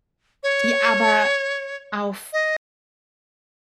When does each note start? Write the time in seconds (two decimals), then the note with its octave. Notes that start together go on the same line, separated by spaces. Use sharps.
0.43 C#5
2.33 D#5